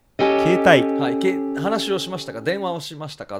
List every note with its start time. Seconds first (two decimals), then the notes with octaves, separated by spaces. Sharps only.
0.19 C#4 G4 A4 D#5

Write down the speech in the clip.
携帯。はいけ話をしましたか？電話をしましたか？